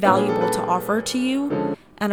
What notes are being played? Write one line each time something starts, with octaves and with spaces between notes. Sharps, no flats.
A#2 G3 A#3 D4 B4 C#5
G#4
A4
A4 B4
D3 F3 G#3 C#4 A4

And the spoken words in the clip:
valuable to offer to you and